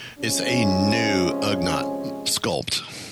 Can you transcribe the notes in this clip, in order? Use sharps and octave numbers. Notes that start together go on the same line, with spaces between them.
C3 F3 G#3 C#4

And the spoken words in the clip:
it's a new Ugnaught sculpt.